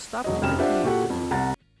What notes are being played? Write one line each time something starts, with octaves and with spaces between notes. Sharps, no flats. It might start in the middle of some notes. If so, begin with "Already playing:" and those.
E1 F#3 D#5
F1 F#2 G5 F6 E7
D4 F4 G4 C5 E5 F#5
A#2 F#4 G4 A4 F#5
F2
C2 F#5 A#5 A6